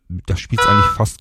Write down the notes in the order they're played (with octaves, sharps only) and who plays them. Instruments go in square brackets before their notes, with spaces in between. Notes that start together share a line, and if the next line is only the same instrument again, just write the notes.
[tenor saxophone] B4 [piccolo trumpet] E6